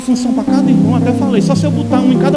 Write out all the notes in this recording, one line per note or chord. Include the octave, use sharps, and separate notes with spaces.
B3
C4
C#4
G3 C4 D4
E3
G#2
A#3
G3
E3
G#2
A#3
G3 C4 D4
E3
F4 G4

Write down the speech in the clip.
função para cada irmão, até eu falei, só se eu botar um em cada